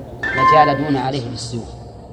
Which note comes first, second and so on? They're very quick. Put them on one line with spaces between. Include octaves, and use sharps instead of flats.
A6 G6 C7 C6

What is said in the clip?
لجالدون عليه بالسيوف